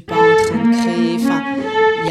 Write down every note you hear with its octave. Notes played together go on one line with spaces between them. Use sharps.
A4
A#3
C#4
A4